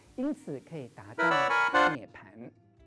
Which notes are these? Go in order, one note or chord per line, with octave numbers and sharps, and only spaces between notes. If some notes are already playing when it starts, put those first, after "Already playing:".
E4 A#4 B4 B5
C#5 D5 F#5 B5 E6
A#4 G#5 B5 C#6
D4 F4 C5 F#5